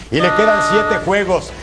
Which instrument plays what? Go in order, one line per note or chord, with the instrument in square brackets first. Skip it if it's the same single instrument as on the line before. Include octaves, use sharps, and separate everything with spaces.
[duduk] D4 [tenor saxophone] D#5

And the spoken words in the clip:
Y le quedan siete juegos.